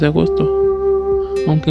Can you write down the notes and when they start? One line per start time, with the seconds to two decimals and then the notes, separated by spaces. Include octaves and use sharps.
0.15 F#4
0.21 G4